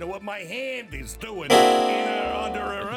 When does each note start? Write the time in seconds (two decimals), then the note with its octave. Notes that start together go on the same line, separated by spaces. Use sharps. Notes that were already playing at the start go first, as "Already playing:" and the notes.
1.50 A#3 C4 D4 E4 F#4 G#4